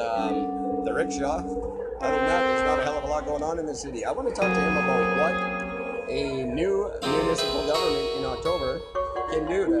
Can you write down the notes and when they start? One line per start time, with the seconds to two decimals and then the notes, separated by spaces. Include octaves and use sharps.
0.15 G3 C#4 D4 A4 F#5
2.02 C4
4.42 F#3 A#3 C4 C#4 G#4 D#7
7.02 C3 F3 G#3 C4 F5
7.38 G#4 B4 E5 G5
7.74 F#4 G#4 A#4 D#5 E5 C#6
8.45 C#5
8.95 F#4 C#5 C#6 D6
9.15 F4 F#4 D5 F#5 C6 C#6
9.28 E4 F#4 D5 F5
9.47 D#5 G#5 C6